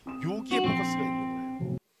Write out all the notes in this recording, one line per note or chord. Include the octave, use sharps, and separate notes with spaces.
C4 D#6 E7
F#3 D4 F#4
A#1 C4
F1 B1